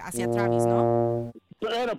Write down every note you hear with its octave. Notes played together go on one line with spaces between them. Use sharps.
A#2